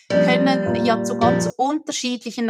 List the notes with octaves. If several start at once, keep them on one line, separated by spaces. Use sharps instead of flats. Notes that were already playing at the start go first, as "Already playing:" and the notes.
F3 G3 A#3 D4
A#2 A#3 F4
A#2 F3 G3 A#3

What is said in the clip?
können ja zu ganz unterschiedlichen